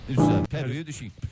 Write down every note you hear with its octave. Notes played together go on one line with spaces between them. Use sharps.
A1 G2 E3 G3